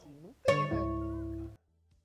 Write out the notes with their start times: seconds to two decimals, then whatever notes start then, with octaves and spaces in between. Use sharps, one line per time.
0.48 D3 C#5 A6
0.71 C#2 G#2 E4